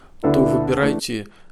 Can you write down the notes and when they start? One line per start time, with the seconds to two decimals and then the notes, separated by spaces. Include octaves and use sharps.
0.23 D2 D3 B3 D4 E4 A4
0.82 E3 A3 D4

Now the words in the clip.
то выбирайте